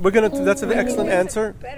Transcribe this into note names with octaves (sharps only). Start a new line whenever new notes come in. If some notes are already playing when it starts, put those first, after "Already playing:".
D#4
C#4
A#3
B3
C#4
D#4
E4